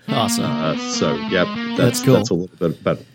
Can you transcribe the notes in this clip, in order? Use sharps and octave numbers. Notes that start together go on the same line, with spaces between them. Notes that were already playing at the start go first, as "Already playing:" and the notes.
A3
A#3
C4
B3
A#3
A3
A3
G#3
A#3
C#4
C4
B3
C4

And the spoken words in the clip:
Awesome. Uh, so yep, that's, that's cool. That's a little bit about